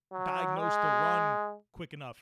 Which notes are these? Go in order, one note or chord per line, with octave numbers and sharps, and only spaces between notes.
F#3
G#3